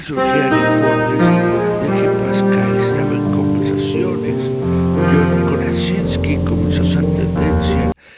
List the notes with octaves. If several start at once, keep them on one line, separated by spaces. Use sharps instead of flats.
G3 C4
A#2 D#4
A#3 D#4
F3 D#4
F3 G#3
A#2 G3
G3 C4
A#2
D3
G2
G3
A#3
C3
F2
D#3 F3
A#3
F2
F1
D3
F1
D#3
D#2
G3